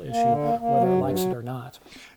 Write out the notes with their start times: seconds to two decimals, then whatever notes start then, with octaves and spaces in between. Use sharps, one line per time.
0.10 A#3
0.27 D3
0.43 A#3
0.59 A#3
0.76 F#3
0.92 G2
1.09 F#3